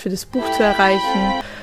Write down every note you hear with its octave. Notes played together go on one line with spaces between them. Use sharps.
A3 E4 G4 G5 B5
C4 F4 A4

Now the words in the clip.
für das Buch zu erreichen